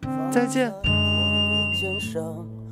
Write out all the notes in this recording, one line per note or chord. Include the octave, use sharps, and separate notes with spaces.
D3 C4
F#2 D3 G#3 F7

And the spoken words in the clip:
再见。我的肩上